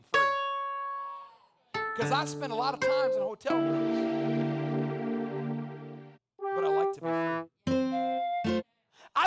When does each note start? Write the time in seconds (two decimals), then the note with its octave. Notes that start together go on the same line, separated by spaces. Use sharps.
0.14 C#5
1.74 A4
2.01 D3
2.82 C5
3.50 D3 A#3 E4 G4
6.41 G4
7.03 E3
7.67 C4 C5
7.91 F5
8.44 A3 F4 C5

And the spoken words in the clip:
free. Because I spend a lot of times in hotel rooms. But I like to be free. I